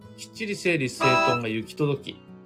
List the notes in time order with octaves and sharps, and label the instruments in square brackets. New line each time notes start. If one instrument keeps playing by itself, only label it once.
[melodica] G3 E4 D#6 [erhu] E6